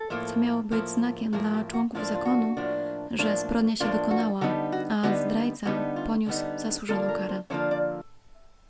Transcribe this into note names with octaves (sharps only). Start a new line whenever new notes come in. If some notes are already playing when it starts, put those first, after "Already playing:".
Already playing: A4
A2 F3 A#3
A2 F3 A#3
A2 F3 A#3 G#4
G4
F#4
A2 F3 A#3 D4 F4
F4
F#4
A2 F3 A#3 D4
A2 F3 A#3 D4
A2 F3 A#3 D4 F4
F#4
D3 G3 B3 D#4 F#4
F#4
D3 G3 B3 D#4 F#4
D3 G3 B3 D#4 F#4
F4
D3 G3 B3 D#4
D3 F3 A#3 D4 F4 A4
A#4
C5
D3 F3 A#3 D4 F4 C#5
D5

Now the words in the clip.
co miało być znakiem dla członków zakonu, że zbrodnia się dokonała, a zdrajca poniósł zasłużoną karę.